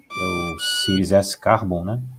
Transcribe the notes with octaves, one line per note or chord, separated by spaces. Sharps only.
D6
F#6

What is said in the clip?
o Series S Carbon, né?